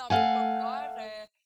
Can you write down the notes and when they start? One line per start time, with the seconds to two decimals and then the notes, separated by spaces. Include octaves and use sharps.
0.10 A3 F5 F#5 G#5